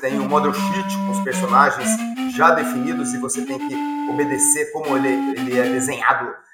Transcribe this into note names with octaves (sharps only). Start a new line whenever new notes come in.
A3
G#3
G3
G3
F#3
G3
A3
A#3
C4
B3
B3
B3
C#4
D4
D4
C#4
C4
B3
C4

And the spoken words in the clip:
tem um model sheet com os personagens já definidos e você tem que obedecer como ele, ele é desenhado